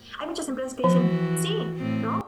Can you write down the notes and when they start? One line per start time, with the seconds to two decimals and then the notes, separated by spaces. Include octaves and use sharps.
0.84 E3 F3 F#4
1.75 A2 C4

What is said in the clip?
Hay muchas empresas que dicen, sí, ¿no?